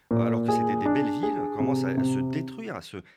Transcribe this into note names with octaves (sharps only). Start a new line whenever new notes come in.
A#2
G#4
D4
G#4
C3
C3